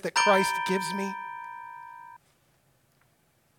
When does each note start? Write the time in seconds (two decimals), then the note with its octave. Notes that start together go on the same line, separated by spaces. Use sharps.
0.16 A#5 B5 G6 A6 D7 G7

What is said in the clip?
that Christ gives me.